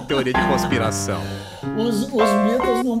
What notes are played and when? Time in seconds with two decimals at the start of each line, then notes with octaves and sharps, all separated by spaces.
0.10 F7
0.34 C2 F3 G5 A5 C6 G#6
0.70 G2
1.63 C#3
2.19 C5 D5 E5 F5 C6 C#6
2.60 F#4 F#5 C6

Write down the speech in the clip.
teoria de conspiração? Os, os Beatles não